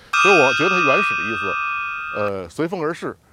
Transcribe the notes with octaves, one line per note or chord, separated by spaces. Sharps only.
D6 D#6 F6 G6 D#7 E7